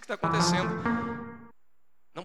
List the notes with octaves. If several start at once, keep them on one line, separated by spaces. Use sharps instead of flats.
E3
F3
A3
A#3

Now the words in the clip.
que está acontecendo. Não